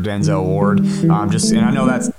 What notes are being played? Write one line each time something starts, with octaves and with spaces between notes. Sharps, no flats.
D#3
G3
E3
A3
B3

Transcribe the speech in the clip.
Denzel Ward. Um, just and I know that's